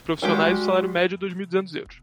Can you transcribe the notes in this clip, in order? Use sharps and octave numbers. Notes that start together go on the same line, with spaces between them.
G3 G#3 F#4 G4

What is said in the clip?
profissionais, o salário médio é 2.200 euros.